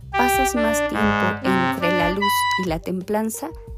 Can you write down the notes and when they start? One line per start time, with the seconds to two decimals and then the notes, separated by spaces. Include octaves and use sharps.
0.14 G4
0.56 D4
0.93 G#2
1.44 C3
1.81 D4
2.21 B5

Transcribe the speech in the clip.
Pasas más tiempo entre la luz y la templanza